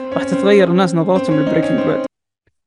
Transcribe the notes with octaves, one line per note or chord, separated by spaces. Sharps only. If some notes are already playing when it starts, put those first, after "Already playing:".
Already playing: C4
C#4
C#4
C4
C4
C#4
D#4
C#4
C4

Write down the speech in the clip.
راح تتغير الناس نظرتهم لبريكنج باد.